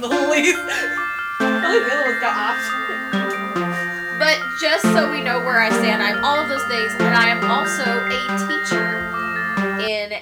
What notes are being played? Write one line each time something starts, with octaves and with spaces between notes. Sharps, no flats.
D4 F4 G6
C7
F6
A6
D6
F6
A3 C4 G6
A#6
A6
C7
D#6
G6
D#6
A#6
G3 G6
D7
F3 D#6
A#6
G6
C7
F6
C7
F3 A3 D#6
A#6
F6
A6
G3 A#3 D#6
A6
F6
C7
D#6
A#6
F3 A3 F6
C7
G3 D#6
G6
G3 G6
C7
G3 G6
A#6
F3 A3 F6
A#6
D6
A6
G3 D6